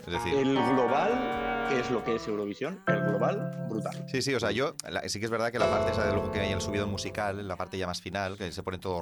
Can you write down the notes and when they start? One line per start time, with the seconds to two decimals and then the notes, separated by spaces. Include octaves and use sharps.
0.14 A#2 G#5 D6
0.56 G3 C#4 D#4 D5 F#5
0.88 G#2 C#3 A#3
2.06 E3
2.87 C#3 F3 C5 E5 E6 G6
5.60 F#1 E2 E3 A3 F#4 G#4 C5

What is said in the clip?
Es decir, el global, que es lo que es Eurovisión, el global, brutal. Sí, sí, o sea, yo la- sí que es verdad que la parte esa de luego que hay el subido musical, la parte ya más final, que se pone todo